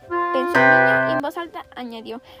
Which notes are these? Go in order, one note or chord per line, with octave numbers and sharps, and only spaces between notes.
F4
C3 B4 C5 G5